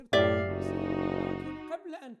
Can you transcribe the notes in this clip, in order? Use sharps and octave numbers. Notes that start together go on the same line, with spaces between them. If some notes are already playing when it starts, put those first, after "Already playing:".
F#2 A2 A3 G4 D5 E5 F5
F#1 D#4 F#4